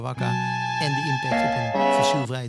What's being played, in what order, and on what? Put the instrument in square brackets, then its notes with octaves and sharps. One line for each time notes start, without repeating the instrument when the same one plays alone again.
[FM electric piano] B2 F#3 [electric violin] G#5 A5
[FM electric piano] A#3 [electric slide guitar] C#5 D#5 F5
[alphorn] C#3 [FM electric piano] G3 C#4 [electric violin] B3 E5